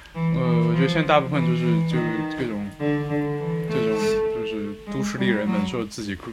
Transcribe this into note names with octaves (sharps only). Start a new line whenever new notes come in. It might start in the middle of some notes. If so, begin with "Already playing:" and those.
E3
E3
F3
E3
E3
D#3
D3
D3
E3
A3
G#3
G3
F#3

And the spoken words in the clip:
呃，我觉得现在大部分就是就各种这种就是都市丽人们说自己